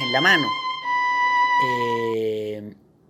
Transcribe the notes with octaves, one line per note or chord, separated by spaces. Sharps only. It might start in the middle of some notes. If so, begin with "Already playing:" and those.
Already playing: C6
B5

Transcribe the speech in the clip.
en la mano. Eh,